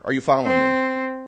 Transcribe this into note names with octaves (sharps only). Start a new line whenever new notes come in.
C4